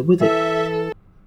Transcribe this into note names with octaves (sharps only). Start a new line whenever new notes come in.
E3 A4 E5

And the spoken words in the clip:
with it.